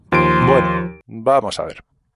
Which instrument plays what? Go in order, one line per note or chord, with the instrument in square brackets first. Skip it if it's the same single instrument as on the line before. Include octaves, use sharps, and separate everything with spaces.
[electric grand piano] D#2 D7 [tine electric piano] F3 [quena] C6